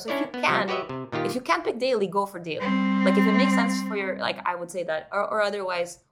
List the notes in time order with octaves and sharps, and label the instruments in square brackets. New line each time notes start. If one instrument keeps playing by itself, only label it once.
[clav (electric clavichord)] C#4 D4 E4 C#5 D5
B3
C3 F3 G3
F#4 G4 B4 C#5 D#5 E5
C3
A#2 D#3 F4 G4
[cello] G3 C4